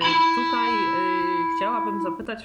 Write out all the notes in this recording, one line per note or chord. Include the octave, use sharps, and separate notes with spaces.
E4 B5